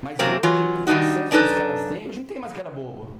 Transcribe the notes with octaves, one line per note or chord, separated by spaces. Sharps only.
F#2 C3 F#3 A#3 C4
E3 F#3 F4 C#5
D#3 G3 A3 D4 D#4 F#4
F#2 D4 D#4 A4 B4 A#5